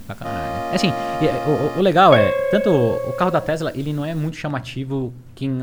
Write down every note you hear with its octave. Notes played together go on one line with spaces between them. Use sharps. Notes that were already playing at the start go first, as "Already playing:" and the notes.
A#3 C#4 F4 D#5
C5 C#5